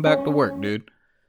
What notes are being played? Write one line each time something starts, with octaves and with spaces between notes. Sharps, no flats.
C#4